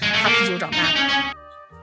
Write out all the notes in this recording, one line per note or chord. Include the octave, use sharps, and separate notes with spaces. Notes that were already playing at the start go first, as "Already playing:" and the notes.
G#3
A3
A#3
D#4
D#4
C#4
C#4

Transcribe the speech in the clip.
哈啤酒长大的。